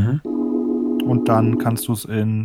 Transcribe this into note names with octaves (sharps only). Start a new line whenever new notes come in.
B3 D4 E4 F4 G#4